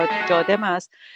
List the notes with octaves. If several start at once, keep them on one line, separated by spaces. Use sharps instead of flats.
A4
G#3
F#4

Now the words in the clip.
جادم است